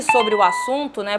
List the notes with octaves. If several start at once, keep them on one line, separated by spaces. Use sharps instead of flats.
A5
C6
B5